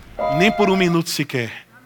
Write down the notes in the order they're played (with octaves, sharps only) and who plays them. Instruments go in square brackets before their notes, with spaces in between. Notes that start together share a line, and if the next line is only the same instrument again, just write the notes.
[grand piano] D#5 B5 [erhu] F5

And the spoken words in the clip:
Nem por um minuto sequer.